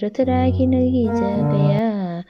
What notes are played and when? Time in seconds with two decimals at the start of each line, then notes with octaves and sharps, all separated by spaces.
0.17 F#2
1.05 A#3
1.37 D3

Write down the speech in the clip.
रथ राखी गया।